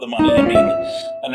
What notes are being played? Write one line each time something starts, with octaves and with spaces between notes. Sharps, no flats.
D#4
D5
C#4
F4
E5